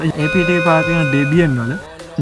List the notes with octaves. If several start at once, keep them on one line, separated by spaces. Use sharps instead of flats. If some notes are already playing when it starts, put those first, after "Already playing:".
C5 D#6 F#6